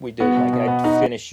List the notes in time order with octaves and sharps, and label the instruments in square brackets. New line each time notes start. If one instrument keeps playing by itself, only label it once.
[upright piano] B3 [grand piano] F#4
[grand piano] B2
B2
B3
[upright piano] D#4 [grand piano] F#4